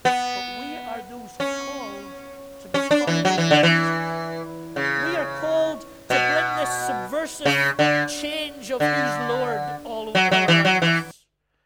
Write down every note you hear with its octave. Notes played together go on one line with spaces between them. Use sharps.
B3
C#4
C#4
D4
E3
F#3
E3
D3
E3
C#3
B2
C#3
D3
D3
F#3
F#3
E3
F#3
E3